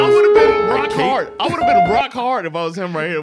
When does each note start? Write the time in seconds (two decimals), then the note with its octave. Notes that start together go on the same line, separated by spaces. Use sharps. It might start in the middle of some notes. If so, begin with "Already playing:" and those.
Already playing: G#4
0.36 A4
1.61 F5
1.85 F5